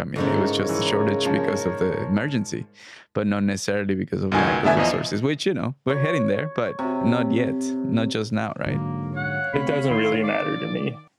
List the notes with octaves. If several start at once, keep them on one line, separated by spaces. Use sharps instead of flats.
G#2 C#3 A3 C#4 D#4 E4 A#4 C#5
E3
F3 A#3 C#4
C#2 B2 D#3 G#5
A3 B3 D4 E5 G#5
E2 F3 D#5
C#5
C3
G#2 D3 F#3 A#3
C#5 F5 F#5
C3 A3 B5
D#3 C6
D5